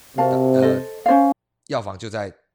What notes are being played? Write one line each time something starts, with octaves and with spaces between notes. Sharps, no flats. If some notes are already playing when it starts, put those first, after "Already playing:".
C3 F#4 A#4 F5 A5
A4 C5 D#5
C#4 F4 C5 F5